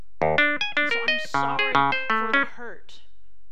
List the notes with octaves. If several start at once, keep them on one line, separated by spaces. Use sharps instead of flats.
D#2
D4
G#5
D4
A#4
D#5
C#3
G#4
C#3
C5
A3
C#4